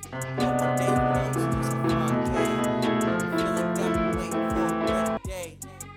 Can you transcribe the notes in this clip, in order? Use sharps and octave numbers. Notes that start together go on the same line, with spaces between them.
C3
G#3 B3 D4
C3
G#3 B3 D4
C3
E3 A3
C3
E3 A3
B2
A3 E4 G#4
B2
A3 E4 G#4
F3
A3 E4
F3
A3
E4
E3
A3 C4 E4
E3
A3 C4 E4